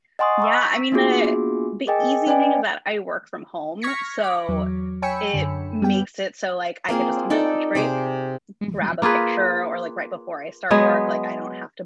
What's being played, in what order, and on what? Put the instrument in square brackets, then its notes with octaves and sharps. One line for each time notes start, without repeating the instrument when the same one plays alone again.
[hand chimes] D#5 F#5 G#5 C6 C#6 D#6
A#5 C#6 E6
B6
A#3 B3 D4 F4 F#4 G#4
G#4 A#4 D#5 G5 G#5
C#4 B4 D5 D#5 G5 G#5
[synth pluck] C#6 F6 G#6 A#6 B6 C#7
D6
E2 F#3
C#5 G5 G#5 B5 E6 C#7
F#2 D3
G3 B3 G5
[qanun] A#3 C4 F4 G#4
D#4 A4 D5
C3 G#4 C5 D6
[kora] A#3 F4 G#4 B4
F#3 G#3 B3 G#4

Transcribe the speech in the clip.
Yeah, I mean the the easy thing is that I work from home, so it makes it so like I could just on my lunch break Mhm. grab a picture or like right before I start work, like I don't have to